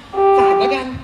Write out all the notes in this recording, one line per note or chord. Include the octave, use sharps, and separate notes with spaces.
G4